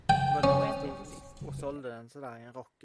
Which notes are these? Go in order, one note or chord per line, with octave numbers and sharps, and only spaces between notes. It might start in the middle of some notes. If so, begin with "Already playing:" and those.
G5
C#4